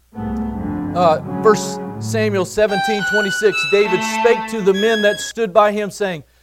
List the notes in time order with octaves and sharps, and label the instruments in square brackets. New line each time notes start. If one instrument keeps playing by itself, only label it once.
[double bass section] C2 G#2 A3 B3
G1 F2 D3
C#3 F#3 G#3
A2
[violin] G5
F#6
E6
A3
G#6